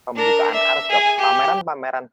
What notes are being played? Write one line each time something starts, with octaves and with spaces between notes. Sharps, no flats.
D4 A#4
E5
G#4 G#5
G4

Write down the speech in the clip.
pembukaan Arjok, pameran-pameran